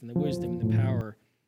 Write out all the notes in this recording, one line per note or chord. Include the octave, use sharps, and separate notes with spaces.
F3
A2